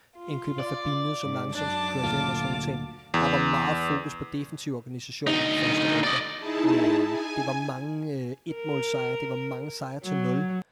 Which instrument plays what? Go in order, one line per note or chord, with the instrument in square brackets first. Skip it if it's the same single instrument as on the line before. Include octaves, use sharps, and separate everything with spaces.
[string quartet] F4
[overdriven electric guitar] D5
[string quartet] G#2
[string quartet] F#2 A5 D6 [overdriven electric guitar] D4
[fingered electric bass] D2 A#2 [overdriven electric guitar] F4
[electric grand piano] E2
[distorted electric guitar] D2 D#4
D5 D#5
[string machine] D#4 E4 G#4 A5
G#5
[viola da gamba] A#4
F#3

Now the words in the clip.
en køb af Fabinho, som langsomt skulle køres ind og sådan nogle ting. Der var meget fokus på defensiv organisation i de første runder. Øh, det var mange øh, etmålsejre, det var mange sejre til nul.